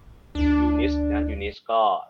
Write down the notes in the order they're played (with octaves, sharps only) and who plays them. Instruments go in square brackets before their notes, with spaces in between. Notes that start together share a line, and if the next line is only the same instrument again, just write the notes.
[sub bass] D2 [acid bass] D4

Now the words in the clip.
ยูนิสนะยูนิสก็